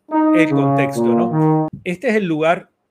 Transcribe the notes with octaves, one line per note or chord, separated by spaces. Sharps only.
D#4
C#3
A#2
D#3